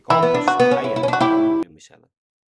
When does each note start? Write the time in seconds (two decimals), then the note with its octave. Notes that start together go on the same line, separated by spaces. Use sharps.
0.10 E3 E4
0.23 B3
0.34 D4
0.48 F#4
0.60 B3
0.71 C#4
0.84 E4
0.96 E4
1.03 C#4
1.08 D4 F#4
1.20 E4 G4